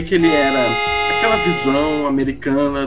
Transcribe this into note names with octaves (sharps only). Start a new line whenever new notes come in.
G#4 F5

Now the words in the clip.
que ele era aquela visão americana